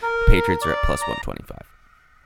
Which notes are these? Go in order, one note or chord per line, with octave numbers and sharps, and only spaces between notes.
A#4
D5
A#5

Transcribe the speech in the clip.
The Patriots are at plus 125.